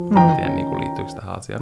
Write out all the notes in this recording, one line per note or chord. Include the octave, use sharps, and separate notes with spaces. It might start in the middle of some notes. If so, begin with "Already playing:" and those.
Already playing: F3
D#3 G5 A#5
C#4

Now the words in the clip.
Mutta mm. en tiedä, niin kuin liittyykö tähän asiaan.